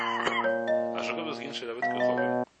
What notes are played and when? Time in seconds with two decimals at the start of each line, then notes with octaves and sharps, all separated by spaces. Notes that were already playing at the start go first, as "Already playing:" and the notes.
Already playing: A#2
0.44 C#5
0.68 D#5
1.82 B2 F5
2.00 D#5
2.18 C#5